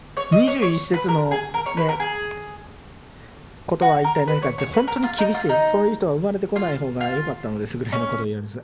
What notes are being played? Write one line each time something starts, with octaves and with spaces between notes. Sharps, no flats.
C#5
D#5
C#5
C#5
B4
A#4
G#4
A#4
C#5
B4
A#4
G#4
F#4
A#4
B4
C#5
C#5
B4
A#4
F4
D#4
F4
D#4
F4
F4
C#4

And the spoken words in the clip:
21節の ねことは一体何かって本当に厳しい。そういう人は生まれてこない方が良かったのですぐらいのことを言われるんです。